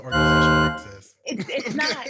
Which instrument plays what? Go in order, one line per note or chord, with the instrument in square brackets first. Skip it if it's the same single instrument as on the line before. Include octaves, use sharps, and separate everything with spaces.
[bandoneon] D#2 F#6 [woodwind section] C5 F5